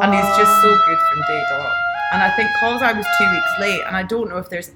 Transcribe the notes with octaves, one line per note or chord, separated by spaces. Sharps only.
E5
E5
F5
F5
G#5
F5
E5